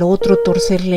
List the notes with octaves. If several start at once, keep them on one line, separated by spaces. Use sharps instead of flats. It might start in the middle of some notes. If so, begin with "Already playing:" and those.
A#4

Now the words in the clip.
otro, torcerle